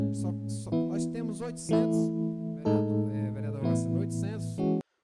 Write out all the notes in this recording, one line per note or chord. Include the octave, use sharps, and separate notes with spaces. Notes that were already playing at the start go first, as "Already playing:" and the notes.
Already playing: A2 G#3 C#4
E3 B3 E4
E3 A3 E4
A2 G#3 D#4 A4
A2 E3 B3 E4
E3 G#3 C#4 F#4